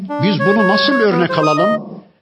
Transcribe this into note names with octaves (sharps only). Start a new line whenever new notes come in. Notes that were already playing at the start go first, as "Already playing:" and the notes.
D4
C#5
C#5
C#5
B3
C5
D#6
D#5